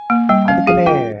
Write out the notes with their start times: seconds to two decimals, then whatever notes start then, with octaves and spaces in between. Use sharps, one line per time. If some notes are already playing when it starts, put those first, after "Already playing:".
Already playing: G#5
0.10 A#3
0.29 G3 G5
0.48 C#4 F5
0.67 G#4 F5
0.86 F4 G5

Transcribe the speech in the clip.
அதுக்குன்னே